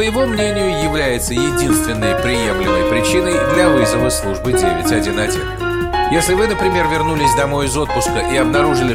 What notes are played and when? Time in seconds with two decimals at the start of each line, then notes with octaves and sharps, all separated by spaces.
0.06 G#4
0.20 F#4
0.34 G#4
0.39 D#5
1.37 F4
1.69 D#4
2.02 F4 C#5
2.18 F#4
2.34 A#4
2.45 G#4
2.51 F#4
2.67 D#4 C5
3.32 C#5
3.49 C5
3.65 C#5
3.82 D#5
4.53 F#4 F#5
4.63 F4 F5
4.85 D#4
5.07 F4
5.28 F#4
5.60 F4
5.93 F#4 G#5
6.15 G#4
6.38 A#4
6.59 G#5
7.24 A#5
7.89 C5 G#5
8.06 F4
8.22 F4
8.38 D#4
8.55 F4 F#5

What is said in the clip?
его мнению, является единственной приемлемой причиной для вызова службы 911. Если вы, например, вернулись домой из отпуска и обнаружили,